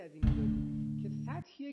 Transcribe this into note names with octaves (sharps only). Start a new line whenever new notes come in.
A2 D3